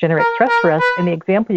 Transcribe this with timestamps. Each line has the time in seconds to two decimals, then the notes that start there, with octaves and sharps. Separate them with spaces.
0.19 A#4
0.49 A#4
0.80 B4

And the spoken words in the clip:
generate stress for us. And the example